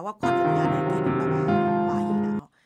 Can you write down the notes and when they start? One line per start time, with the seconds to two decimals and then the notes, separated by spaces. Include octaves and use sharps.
0.23 C3 F4
0.45 D#3
0.64 C3
0.86 F#3
1.06 C3
1.27 D#3
1.48 G#2 F4
1.68 F3
1.89 G#2
2.10 G#3